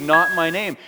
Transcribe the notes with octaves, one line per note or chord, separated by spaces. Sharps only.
G#6